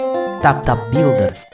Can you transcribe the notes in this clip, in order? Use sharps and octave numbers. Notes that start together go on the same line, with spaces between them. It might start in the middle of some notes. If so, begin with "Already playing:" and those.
Already playing: C4
F4
A3
A#4
C4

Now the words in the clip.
Tap-Tap Builder.